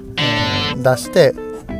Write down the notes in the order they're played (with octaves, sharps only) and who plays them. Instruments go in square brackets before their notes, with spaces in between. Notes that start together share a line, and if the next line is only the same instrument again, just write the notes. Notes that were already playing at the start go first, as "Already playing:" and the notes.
[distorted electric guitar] D3 [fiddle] D4